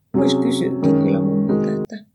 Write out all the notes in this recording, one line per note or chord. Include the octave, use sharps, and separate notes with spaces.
C3 F#3 C#4 G#4
F#2 D#3 G#3 C#4
C3 D#3 G#3 D#4 F#4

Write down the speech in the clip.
voisi kysyäkin kyllä mummilta, että